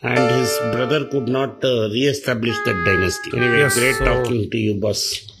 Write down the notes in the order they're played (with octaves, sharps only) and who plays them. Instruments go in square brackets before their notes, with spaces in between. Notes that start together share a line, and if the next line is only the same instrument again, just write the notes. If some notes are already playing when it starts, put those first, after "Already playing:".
[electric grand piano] A4 D5 F5
[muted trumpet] G#4
G4
A4